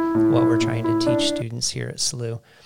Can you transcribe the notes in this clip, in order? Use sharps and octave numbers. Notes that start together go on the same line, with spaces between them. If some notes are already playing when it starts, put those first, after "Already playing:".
Already playing: E4
A2
E4
A2
E4
D4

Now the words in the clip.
what we're trying to teach students here at SLU.